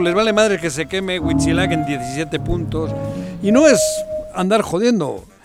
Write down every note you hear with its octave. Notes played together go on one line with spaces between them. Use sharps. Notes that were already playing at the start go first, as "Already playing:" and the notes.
E5
A1 D#2
F5
G#2 C#3 A#3
A2 D#3 C#4
D#5